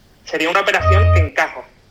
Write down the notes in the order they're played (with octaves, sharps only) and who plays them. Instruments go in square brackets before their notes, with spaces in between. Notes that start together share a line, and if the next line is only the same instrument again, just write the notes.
[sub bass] F2 [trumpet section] D#5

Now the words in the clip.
sería una operación que encaja,